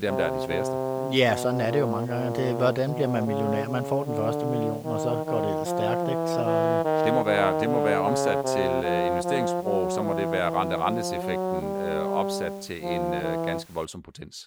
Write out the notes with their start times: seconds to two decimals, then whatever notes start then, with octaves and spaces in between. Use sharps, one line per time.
0.08 C3
0.48 C3
1.27 B2
1.67 A#2
2.07 A#2
2.86 B2
3.26 C#3
3.66 C#3
4.06 D3
4.85 D#3
5.26 D#3
5.65 F3
6.04 E3
6.45 E3
6.85 D#3
7.25 D#3
7.64 D3
8.04 C#3
8.44 C3
8.84 F3
9.24 F3
9.63 F#3
10.03 E3
10.42 E3
10.83 F3
11.22 F#3
11.62 G3
12.82 F3
13.22 E3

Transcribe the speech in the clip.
dem, der er de sværeste. Ja, sådan er det jo mange gange. Det, hvordan bliver man millionær? Man får den første million, og så går det stærkt. Ikke? Så, ja. det, må være, det må være omsat til uh, investeringssprog, så må det være rente-rentes-effekten uh, opsat til en uh, ganske voldsom potens.